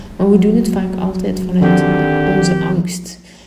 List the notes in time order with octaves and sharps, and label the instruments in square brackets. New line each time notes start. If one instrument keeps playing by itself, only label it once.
[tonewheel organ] F#3
[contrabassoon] D3 [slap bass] D#3 C4 [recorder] G4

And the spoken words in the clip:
maar we doen het vaak altijd vanuit onze angst.